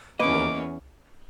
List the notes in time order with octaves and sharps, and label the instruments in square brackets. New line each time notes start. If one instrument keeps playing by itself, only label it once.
[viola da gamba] E2 C#4 [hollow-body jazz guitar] A#3 B4 D#5 [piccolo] D6